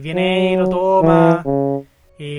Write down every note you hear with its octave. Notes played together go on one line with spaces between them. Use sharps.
F#3
E3
C#3